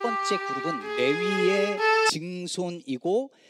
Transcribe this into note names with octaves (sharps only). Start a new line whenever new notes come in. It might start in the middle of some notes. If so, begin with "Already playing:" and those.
Already playing: G4
G#4
A4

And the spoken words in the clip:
번째 그룹은 레위의 증손이고